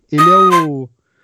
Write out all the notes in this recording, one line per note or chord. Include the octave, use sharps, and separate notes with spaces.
D#6
C6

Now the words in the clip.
Ele é o